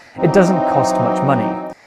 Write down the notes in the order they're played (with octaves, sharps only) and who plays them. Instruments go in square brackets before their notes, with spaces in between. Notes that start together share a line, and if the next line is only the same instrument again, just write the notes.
[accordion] E3 F#3 C4 D#4